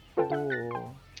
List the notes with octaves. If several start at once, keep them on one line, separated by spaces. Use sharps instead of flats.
C#4 F4 A4 B4 G5 A5
F4 E5 F#5 F#6
F#6 A6 A#6
G5 C6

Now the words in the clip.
do